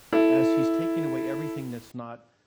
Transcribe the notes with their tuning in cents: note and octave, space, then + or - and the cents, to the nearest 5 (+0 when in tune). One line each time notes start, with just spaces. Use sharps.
E4 +0 A4 +0